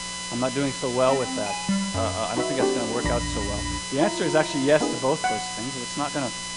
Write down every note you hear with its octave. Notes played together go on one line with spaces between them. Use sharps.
C4
G#5
G3
F#2
D#4 F#4 B4 E5
A3 C4 D4 F#4 G4 D5
A#1 E2 D4 B5 A#6
E4 F4 A#5
A#3 B3 D4 E4 G#4
F#5